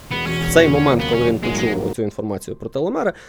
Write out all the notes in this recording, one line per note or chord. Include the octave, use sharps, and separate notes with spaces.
E1 B3
E2 B2 C#4
E1
E2 B2
D#2
C#3 F#3 A#3
D#2 B3
C#3 F#3 A#3 C#4
A#1
G#2 F#3 G#3 A#3
A#1 G#3
F#3 A#3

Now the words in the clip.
В цей момент, коли він почув цю інформацію про телемери,